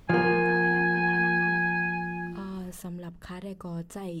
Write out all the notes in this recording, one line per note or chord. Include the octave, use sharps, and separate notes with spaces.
F3 A#3 G#5